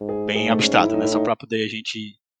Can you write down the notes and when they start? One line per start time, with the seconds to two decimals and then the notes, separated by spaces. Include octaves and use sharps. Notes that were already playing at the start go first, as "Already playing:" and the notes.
Already playing: G#2
0.09 G#4
0.35 G#2 G#4
0.47 A3
0.62 C#4
0.74 D#4
0.83 E4
0.88 A2
0.94 D#4
1.03 E4
1.11 D#4